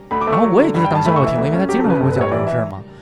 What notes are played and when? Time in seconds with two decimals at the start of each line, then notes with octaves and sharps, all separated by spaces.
0.11 D2 B5
0.21 D6
0.27 A3
0.32 C#6
0.43 F#3
0.59 D3
0.74 G2 B5
0.84 G5
0.91 G2 A5
1.05 A3 B5
1.16 C#6
1.22 E3 E5
1.37 D2
1.53 C#4
1.69 F#3 G4
1.79 A4
1.84 C#3
1.90 B4
2.00 G1 A4
2.11 B4
2.16 G3 C#5
2.31 E3 D5
2.47 E5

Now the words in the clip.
然后我也就是当笑话听了，因为他经常给我讲这种事儿嘛。